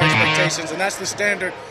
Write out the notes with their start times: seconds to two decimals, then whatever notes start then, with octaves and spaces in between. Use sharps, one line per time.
0.01 D#3
0.13 A2
0.24 D#3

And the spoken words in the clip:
expectations, and that's the standard